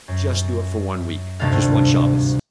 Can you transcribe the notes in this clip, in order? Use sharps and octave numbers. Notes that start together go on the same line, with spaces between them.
F#2
G#1 D2 G2 C3 A4 F5